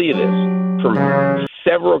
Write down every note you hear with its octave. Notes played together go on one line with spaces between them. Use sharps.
F#3 D4 G4
C#3 E3 D#6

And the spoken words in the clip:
you this from several